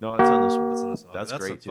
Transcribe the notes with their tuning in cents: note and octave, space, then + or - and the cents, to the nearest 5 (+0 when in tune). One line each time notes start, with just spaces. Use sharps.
A#3 +15 F#4 +45